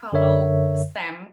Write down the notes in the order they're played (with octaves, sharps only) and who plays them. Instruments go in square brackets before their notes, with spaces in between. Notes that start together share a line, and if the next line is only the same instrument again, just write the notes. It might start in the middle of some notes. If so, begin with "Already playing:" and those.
[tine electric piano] F#2 D3 A#4 C#5 E5